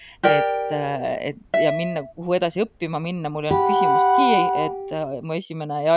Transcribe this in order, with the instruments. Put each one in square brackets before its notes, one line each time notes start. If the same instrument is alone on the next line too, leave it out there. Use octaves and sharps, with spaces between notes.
[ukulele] G4 A#4 D5 G5
E5
[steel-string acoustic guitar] G4 [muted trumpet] F#5 [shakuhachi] B5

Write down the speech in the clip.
et, et ja minna, kuhu edasi õppima minna, mul ei olnud küsimustki, et mu esimene ja